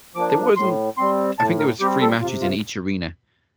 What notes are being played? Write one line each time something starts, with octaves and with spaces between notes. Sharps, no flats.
F3 A#3 D4 D6
A2 C6
G3 C4 C6
A2 A5
A#4
G3 C4 G4
A4
C3 F4
F4